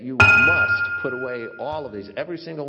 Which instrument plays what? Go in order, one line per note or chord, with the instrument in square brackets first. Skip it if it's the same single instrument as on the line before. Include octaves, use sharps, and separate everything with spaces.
[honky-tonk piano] F6 D#7